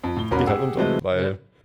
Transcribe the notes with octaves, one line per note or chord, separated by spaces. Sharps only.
F2
A2 G7
E1 A1 C#4 F#4 A#4 B5
G4 G#4 F#5 E6
C3 E3 F#3 G#3 A3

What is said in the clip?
geht halt unter, weil